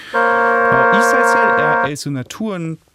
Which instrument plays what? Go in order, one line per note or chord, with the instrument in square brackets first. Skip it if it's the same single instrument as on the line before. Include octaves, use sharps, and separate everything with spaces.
[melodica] A#3 A#4 C5 C#5